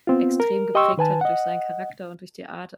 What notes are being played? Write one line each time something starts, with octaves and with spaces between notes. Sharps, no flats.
B3 C4 F4
A#4
G4 D#5 G5 C6 C#6 E6
D#3 B4 G#5 A5
D#5 F#5